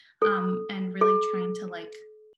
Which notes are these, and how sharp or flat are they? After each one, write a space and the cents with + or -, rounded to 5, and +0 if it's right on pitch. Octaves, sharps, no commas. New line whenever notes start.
A4 -15
A4 -40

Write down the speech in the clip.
um, and really trying to like